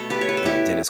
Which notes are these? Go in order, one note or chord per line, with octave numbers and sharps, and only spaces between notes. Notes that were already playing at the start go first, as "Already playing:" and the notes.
Already playing: B2 A3 A4
G4 B4
C#5
B4
A4
E4 G4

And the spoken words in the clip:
uh, Dennis